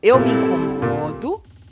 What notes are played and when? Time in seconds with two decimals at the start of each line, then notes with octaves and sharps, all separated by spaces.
0.13 A#2 G3 C4 E4 A4
0.82 A#2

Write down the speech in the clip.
Eu me incomodo